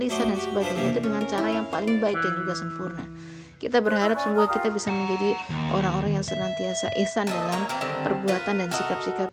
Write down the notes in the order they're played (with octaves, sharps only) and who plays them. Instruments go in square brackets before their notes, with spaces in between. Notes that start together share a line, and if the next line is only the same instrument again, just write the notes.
[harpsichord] F#3 A3 F#4 C5 D5 D#5
F#4 G4
D4 F4 G#4 B4 C5 E5
C3 E3 F3 G3 A#3 D4
[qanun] C#4
A#4
E4
F5
C5
D5
[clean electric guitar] E3
[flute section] C5 D5 F#6
E4 D5 E5 E6
C#4 D5 G#5 C#6
A5 A#5 D#6 F6
F4 G4 A#4
[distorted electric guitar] F#5 A#5
D#2
E5
[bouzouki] A#2 A4 D#5
F#3 A#3 C#5 A#5
E3 C4 A#4
D3 D#3 G3 C4
F4 A#4 B4
F#4 A4 A#4 D#5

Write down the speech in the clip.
lisan dan sebagainya itu dengan cara yang paling baik dan juga sempurna. Kita berharap semoga kita bisa menjadi orang-orang yang senantiasa ihsan dalam perbuatan dan sikap-sikap